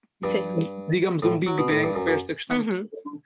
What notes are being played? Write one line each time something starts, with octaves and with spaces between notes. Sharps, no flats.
G2
A2
F#3
B2
A2
G2
F#2
F#2